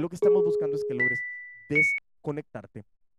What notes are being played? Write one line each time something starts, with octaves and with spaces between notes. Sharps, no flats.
G#4
B6
C#7